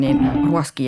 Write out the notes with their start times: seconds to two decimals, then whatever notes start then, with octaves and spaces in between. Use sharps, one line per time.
0.08 D4
0.19 C2 C4
0.23 C3
0.35 D4